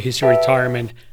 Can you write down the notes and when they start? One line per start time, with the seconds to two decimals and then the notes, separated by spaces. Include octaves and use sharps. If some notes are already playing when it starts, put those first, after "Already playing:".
0.22 G4 A4 B4 E5